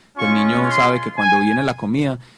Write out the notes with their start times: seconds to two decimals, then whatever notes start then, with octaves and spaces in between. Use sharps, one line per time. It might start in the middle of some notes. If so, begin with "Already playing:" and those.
0.17 G#3 C#4 F4 C#6
0.67 C6
1.18 G#5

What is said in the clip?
Que el niño sabe que cuando viene la comida